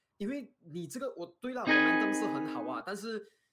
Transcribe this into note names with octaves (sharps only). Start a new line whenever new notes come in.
C4 D#4 G#4 A#4 B4 G#5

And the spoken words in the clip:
因为你这个，我对了，momentum 是很好啊，但是。